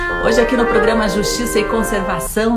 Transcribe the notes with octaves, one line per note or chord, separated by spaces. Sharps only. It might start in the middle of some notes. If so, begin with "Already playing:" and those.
Already playing: F4
F2
G3
F4
D#4 G4
D#3 F4
G4
G3 G#4
A#4
C4
C5
D#2
D#2
D#2
G3
F3 C5
C4
C3